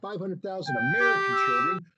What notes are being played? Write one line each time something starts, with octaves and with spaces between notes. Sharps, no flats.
G5
G4
E6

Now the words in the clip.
500,000 American children,